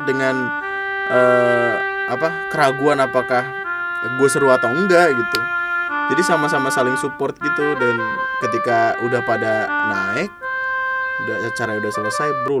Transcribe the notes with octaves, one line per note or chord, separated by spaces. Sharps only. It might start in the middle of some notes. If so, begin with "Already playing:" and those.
Already playing: D4
G4
G4
F4
D4
F4
G4
C5
A#4
C5
C5
D5
G4
G4
D4
F4
C5
D5
C5
D5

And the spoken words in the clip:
dengan eh apa keraguan apakah gue seru atau enggak gitu. Jadi sama-sama saling support gitu dan ketika udah pada naik udah acara udah selesai bro